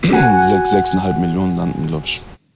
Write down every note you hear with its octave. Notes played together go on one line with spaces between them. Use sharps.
F#4 F#5 G#5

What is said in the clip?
sechs, sechseinhalb Millionen landen, glaube ich.